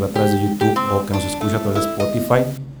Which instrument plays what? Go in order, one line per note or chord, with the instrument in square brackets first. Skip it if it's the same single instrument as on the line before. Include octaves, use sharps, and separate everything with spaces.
[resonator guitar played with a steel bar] G4
G4
C4
D4
A3
E4
D#5